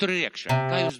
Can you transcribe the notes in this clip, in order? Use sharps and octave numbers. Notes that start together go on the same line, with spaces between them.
C3